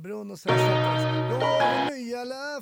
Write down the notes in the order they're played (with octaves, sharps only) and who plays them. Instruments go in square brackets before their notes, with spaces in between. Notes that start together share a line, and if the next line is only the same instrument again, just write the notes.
[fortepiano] B1 B2 A#4 [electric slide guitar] D#4
[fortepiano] A#4 B5 [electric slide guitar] D#5
[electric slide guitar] A#2 F4 B4 [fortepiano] G#5